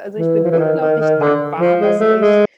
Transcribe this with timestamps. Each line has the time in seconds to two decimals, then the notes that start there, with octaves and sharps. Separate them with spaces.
0.18 E3
0.44 F3
0.51 E3
0.59 D#3
0.79 D#3
0.99 D#3
1.19 D3
1.60 F3
1.80 G#3
2.00 A3
2.20 G#3